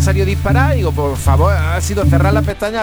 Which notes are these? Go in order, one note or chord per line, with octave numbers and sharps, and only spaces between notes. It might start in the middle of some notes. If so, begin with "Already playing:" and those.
Already playing: E2 C#3 C#4
E2 C#3 C#4
E2 C#3
E2 C#3 D4
C#4
D4
D4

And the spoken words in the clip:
salió disparada y digo, por favor, ha sido cerrar las pestañas,